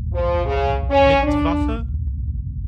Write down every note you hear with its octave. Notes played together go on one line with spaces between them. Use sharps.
F3
C#3
C#4
D4